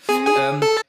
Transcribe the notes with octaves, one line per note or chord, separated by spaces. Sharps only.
G#4 G#5
G#4 G#5
A4 A5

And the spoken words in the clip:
Mhm. Ähm,